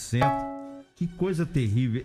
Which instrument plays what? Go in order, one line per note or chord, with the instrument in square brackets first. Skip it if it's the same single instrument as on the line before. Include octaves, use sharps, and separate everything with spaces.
[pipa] C#4 E5